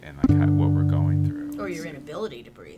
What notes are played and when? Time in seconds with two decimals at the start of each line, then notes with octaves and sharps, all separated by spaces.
0.24 C4
0.29 G2 D3 D4